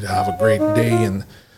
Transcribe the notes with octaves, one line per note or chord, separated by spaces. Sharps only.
F#5
C#5
D#4
F4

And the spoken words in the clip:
to have a great day." And